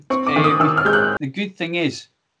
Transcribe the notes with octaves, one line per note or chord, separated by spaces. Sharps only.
C4 C#6
D6
D#3
D#6
D#3 E6
F6
G#3 G6
F#6